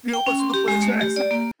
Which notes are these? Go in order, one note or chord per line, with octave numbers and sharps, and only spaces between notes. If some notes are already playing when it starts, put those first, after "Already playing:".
G5
C#4
C6
G4
G#3
A3
G4
D5
A#3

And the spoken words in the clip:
ganhou o patrocínio do Panda Express.